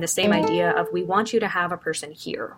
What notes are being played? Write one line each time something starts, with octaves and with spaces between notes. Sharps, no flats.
G#3
D#4
A4